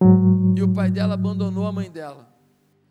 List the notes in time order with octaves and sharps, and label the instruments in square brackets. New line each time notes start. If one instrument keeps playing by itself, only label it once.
[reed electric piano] G#2 F#3